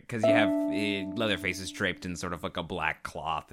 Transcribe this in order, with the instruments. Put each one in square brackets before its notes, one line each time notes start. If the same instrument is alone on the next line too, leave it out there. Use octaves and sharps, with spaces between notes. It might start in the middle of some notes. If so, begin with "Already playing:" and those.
[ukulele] D4 E5